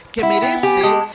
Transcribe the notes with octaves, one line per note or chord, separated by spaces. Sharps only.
E4 F#5
B3 G5
G4 G#5
G#3 A5